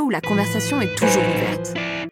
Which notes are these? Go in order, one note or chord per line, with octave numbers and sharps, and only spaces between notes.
A2 E3 F3 B4
D#2 G#2
A1 A#2 C#3 F#3 D#4 B4 C5 G#5
E3 F3
E4 D5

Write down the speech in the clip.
où la conversation est toujours ouverte,